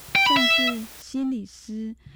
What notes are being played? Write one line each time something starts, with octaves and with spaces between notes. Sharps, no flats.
G5
B5
E5